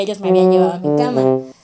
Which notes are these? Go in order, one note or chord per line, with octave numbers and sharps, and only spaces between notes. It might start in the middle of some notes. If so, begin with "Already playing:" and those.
F#3
D3
C3